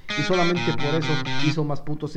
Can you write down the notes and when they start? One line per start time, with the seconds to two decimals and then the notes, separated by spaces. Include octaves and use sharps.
0.10 G#3
0.33 G3
0.56 A#2
0.80 C3
1.03 C3
1.27 C3
1.39 C#3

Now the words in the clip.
y solamente por eso hizo más puntos.